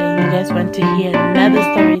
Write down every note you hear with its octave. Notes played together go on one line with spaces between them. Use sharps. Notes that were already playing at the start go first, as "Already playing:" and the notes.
Already playing: D4
D3 F3
A2
F3
A#2 D4
C4
F3
D4
A2 D#4